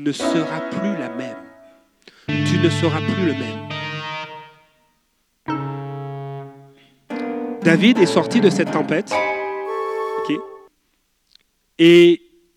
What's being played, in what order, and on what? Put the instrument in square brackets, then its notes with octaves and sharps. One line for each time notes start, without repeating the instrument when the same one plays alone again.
[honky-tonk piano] B3 C#4 D#4 E4
[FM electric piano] G#2 D3 [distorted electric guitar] A3
[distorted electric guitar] A#4 D#5
[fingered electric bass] C#3 [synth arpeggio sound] D#4 A4
[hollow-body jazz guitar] A#3 B3 D4
G3 A3
A#2 C#4 E4 A4 A5 B5
C#3 F3 G3 D4
C3 D#3 G#3 C4 D4 F4
[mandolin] D#4 G4 B5 [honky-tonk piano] C5 G#5 C#7
[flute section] A4 C#6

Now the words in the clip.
ne seras plus la même. Tu ne seras plus le même. David est sorti de cette tempête. et,